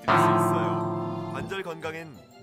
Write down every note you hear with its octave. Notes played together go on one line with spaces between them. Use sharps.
A2 D3 D#3 F3